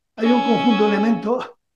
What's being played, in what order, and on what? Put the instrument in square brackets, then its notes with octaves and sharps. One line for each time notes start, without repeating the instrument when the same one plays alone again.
[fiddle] C#4 E6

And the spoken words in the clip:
Hay un conjunto de elementos,